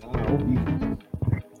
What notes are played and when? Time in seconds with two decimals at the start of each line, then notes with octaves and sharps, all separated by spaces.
0.13 D#1 C3
0.27 G#1 F#2 A2 D4
0.55 A#1 E2 E3 A3
0.67 F#2 D#3 C4 D4
0.81 D#1 A1 A3 C#4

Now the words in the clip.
Ah, ao vivo.